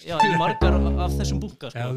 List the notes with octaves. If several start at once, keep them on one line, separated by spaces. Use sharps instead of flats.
A5
C#2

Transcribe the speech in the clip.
Já, í margar af þessum bunga eða sko.